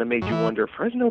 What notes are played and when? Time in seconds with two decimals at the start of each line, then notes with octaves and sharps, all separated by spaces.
0.22 F#2
0.27 G#2
0.32 E3